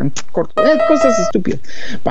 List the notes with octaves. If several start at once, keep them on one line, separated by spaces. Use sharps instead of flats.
D#5
E5
E5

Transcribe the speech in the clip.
cortos, eh, cosas estúpidas.